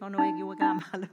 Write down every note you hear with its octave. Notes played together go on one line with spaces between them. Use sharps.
D#4
D#4